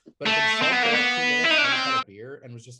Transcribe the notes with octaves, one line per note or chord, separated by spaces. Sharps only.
A3
C4
B3
A#3
B3
E4
D#4
D4
C#4
C4